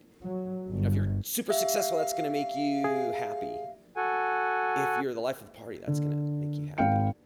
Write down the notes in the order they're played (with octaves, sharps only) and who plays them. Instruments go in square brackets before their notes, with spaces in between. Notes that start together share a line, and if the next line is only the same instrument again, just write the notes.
[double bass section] F#3
G1
[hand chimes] G4 E5 [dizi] F5
[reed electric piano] G#4
[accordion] F#4 A4 F#5 G#5
[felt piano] D3
G#1 F5 G5 C#7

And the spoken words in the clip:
you know, if you're super successful, that's going to make you happy if you're the life of the party, that's going to make you happy,